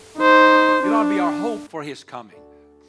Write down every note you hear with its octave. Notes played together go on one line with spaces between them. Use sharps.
D#4 C5
D4